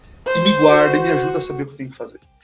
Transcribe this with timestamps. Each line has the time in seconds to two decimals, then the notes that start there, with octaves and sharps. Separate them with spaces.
0.27 C5
0.70 F#4